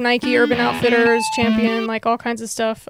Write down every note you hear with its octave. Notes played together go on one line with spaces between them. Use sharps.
D4
E2
B3
A5
A3
G4